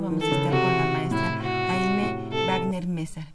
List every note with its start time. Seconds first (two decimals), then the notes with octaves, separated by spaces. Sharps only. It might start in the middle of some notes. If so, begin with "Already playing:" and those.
Already playing: E3
0.10 D#3
0.21 A4
0.32 C#3
0.51 C3 F#4
1.11 A2 E4
1.42 F#4
1.72 C3
2.02 A2
2.32 C3 A4